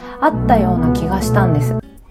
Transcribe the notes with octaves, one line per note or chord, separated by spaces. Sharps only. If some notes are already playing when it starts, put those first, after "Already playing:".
Already playing: B3
B1 B2 A3
C#2 B2 B3
B1 B2 A3